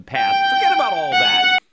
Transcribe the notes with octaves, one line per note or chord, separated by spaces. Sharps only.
G5
F#5